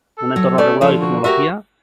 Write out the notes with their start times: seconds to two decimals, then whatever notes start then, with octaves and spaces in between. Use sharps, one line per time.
0.18 A4
0.36 F#3
0.58 A3 C#4 D5
0.81 D3 F3 A3
1.01 F#4
1.24 F#4 G4 A#4 E5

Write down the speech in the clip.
un entorno regulado y tecnología